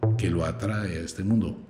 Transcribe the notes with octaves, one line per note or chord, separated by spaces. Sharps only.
A2
A#2